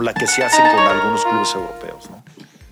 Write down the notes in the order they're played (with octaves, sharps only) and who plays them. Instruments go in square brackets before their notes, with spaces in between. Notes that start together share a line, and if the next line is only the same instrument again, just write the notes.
[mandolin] A5
F#5
A5
[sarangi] D#4 [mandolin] A#5
[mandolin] A5
C#5
A#4
[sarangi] F4